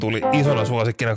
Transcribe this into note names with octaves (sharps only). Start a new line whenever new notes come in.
G#2 C4
F3 A3 D4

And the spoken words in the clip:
tuli isona suosikkina